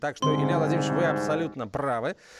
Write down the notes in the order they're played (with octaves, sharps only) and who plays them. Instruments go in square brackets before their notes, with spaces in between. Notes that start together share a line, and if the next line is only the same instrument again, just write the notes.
[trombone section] C2 G#2 [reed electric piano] D3 C4 [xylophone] C6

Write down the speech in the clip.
Так что, Илья Владимирович, вы абсолютно правы.